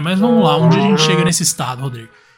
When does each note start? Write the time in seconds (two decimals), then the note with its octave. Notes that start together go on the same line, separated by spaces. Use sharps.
0.18 E3
0.60 B2
0.69 C3
0.79 C#3
0.88 D3
0.98 D#3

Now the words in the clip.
Mas vamos lá, onde uhum. a gente uhum. chega nesse estado, Rodrigo?